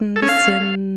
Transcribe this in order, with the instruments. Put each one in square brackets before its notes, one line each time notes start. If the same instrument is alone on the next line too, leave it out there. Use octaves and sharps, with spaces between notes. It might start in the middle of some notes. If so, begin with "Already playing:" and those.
[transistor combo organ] A4
C#4
F5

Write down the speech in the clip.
ein bisschen